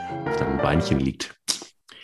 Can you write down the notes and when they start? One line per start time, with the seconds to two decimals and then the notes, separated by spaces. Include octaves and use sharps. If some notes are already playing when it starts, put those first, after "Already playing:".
Already playing: F2 G5
0.09 C#3 E3
0.26 D2 A#4
0.42 D3 A3
0.59 A2 D5
0.75 G3 A#3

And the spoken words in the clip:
auf deinem Beinchen liegt.